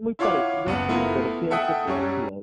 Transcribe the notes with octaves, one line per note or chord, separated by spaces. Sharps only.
E4 F4 C#5 F5 F#5 D6
F#1 B3 F#5
A3 B3 E4 F4 A#4
A4 E5 F#5 G5 D#6
F#2 G3 C#4 C#6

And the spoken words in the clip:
muy parecido, pero sí hay que tener cuidado.